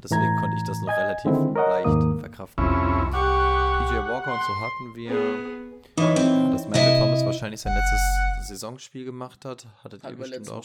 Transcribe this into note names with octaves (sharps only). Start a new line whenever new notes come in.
A2 E3 A#5 G#6
D#5 G#5 G#6
D3 D#3 G#3 C4 E4
A#4 C#5 D#5 F#5
D#2 G#2 D#3 A#3 D#6
C2 F2 C#4 E4
G4 F#5 C#6
C6
B3 G#4
E3 D#4 E4 C#5
C4
C3 E4 D#5 E5
F#1 F#5